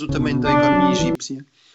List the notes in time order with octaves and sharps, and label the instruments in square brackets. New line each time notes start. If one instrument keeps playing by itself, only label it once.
[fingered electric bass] C#3
B2
[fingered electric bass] C#3 [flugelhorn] D4
[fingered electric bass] F#3
E3